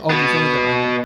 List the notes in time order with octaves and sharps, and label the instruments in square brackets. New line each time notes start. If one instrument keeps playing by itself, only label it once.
[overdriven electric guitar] B2 B3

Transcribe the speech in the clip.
哦，女生会这样，I know。